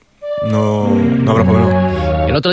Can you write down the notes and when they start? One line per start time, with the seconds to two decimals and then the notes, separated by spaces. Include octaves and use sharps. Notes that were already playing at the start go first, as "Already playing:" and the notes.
0.20 D5
0.79 C3 A#3
1.33 F#2 F#3 C#5 G#5
1.87 D#2 C#5 F5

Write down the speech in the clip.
no, no habrá problema. El otro